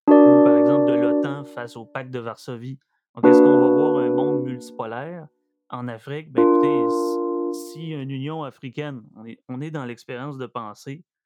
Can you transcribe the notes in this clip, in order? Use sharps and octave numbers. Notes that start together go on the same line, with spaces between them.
D4 F#4 A#4 D5
A#3 D4 F#4 B4
D4 F4 A#4